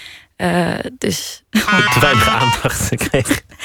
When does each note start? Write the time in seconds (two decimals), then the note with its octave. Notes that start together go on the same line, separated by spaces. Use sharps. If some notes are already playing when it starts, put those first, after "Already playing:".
1.68 G#3
1.87 B2
2.01 F#3
2.13 A3
2.40 A#4